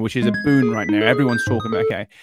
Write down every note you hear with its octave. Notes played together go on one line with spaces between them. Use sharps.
G#3
G#6
G#6
G#4
B6
D#4
A4
G#4
G6
G#2
D#6
A4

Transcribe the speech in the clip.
which is a boon right now. Everyone's talking about, okay,